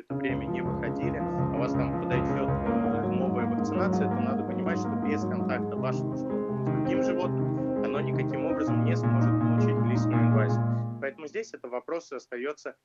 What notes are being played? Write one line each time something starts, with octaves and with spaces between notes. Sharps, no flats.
C#3
C#2
F3
C#2
C#3
C#2
F3
C#2
C#3
C#2
F3
C#2
C#3
C#2
A#3
G#2
F#3
G#2
A#3
G#2
F#3
G#2
A#3
G#2
F#3
G#2
A#3
G#2
F#3
G#2
G#3
C3
D#3
C4
G#3
C3
D#3
C4
G#3
C3
D#3
C4
G#3
C3
D#3
C4
D#4
A#2
G#3
A#2
D#4
A#2
G#3
A#2
D#4
A#2
G#3
A#2